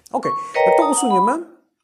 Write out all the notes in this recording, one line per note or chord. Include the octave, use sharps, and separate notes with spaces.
C#6
A#4 B4 C#5 D#5 G5 A#5
A5 A#5 D#6
F#5
B5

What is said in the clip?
Ok, jak to usuniemy,